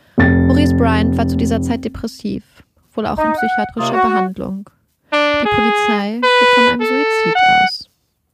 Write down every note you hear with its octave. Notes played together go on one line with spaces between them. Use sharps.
F1 A6
D#4
F#5
D#2 C3 A#3 F4 D#6
F#4
D4
G#4
B4
A4
F#5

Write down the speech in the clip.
Maurice Bryant war zu dieser Zeit depressiv, wohl auch in psychiatrischer Behandlung. Die Polizei geht von einem Suizid aus.